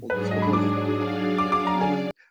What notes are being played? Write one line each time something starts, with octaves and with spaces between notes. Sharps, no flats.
G#2 F#3 D4 G#4 B4
D#5
B5
D6
F#3 D4 G#4 D5 F5
D6
D6
A#5
D5 G#5